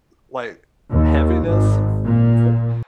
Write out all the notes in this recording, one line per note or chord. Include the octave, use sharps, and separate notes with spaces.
D#2
G#1
A#2